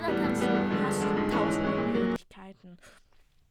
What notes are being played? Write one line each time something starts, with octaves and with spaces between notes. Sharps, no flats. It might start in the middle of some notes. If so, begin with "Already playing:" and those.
Already playing: A2
E3 G3 B3
A2
E3 G3 B3
G2
D3 F3 G#3
G2
D3 F3 G#3
G#2
E3 G#3 C#4
G#2
E3 G#3 C#4
A#2
F#3 A#3